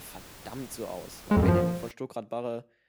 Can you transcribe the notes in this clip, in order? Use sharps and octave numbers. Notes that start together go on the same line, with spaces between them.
G#3
F2
F#2
F3